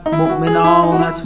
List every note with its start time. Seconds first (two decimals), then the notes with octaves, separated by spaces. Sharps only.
0.06 D#4
0.12 E4
0.25 E4
0.29 F#4
0.47 G#4
0.64 E4
0.83 D#4
0.92 F#4
0.99 E4